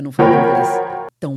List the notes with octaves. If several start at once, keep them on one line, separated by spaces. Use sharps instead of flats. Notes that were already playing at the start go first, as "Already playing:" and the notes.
F3 F#4 A#4 C#5 G5 B5